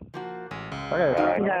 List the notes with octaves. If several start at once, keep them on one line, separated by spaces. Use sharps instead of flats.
F3 A#3 F#4
A1 G#3
C#2
D#4 F#4 F5